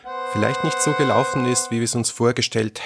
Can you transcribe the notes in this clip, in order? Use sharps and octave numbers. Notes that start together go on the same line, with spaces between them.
B3 C5 F#5